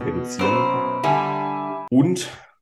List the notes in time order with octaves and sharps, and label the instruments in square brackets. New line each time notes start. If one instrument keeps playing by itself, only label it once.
[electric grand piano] B2
[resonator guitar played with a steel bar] F#2 C5 [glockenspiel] B5 E6 D7
[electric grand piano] B2
[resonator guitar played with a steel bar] D3 G3 [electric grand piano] E5 G#5